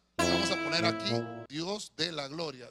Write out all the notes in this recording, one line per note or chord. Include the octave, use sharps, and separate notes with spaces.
F2 E4
A2
A#2